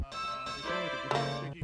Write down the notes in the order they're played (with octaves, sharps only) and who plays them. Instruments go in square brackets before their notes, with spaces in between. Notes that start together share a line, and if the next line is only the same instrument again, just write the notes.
[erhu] E6
[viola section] E4 C5 D5 [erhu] D6
[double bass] C#3 [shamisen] A3 A#3 [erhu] D6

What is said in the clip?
Foi? Que que...